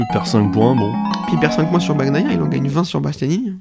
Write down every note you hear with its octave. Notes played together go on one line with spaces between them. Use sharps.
F#5
F3 G#5
G#3
C#4
F3 G#5
F3 A#5
G#3
B5
F#3 C#6
G#5
A#3
F#5
C#4 D#5
F#3
F#3
A#3
F#3
B3
F#3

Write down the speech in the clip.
il perd 5 points. Bon, Puis il perd 5 points sur Bagnaia, il en gagne 20 sur Bastianini.